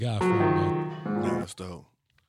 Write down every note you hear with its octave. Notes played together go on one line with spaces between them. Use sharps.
F#3
F3
D#3
G#2
A#2
B2